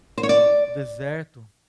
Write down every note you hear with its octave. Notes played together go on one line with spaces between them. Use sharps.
C5
C#5
D5